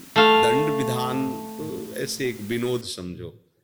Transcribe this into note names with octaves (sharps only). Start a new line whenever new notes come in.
A3 F5